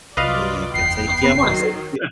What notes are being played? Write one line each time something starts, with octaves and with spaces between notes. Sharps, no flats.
C2 F#3 F4 B4 D5 D#5 F5
F#1 E2 B3 G5 C7
D#3 F#3